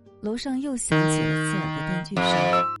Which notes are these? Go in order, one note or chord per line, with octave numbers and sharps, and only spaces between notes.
D#3
F2
E6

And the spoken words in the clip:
楼上又响起了刺耳的电锯声，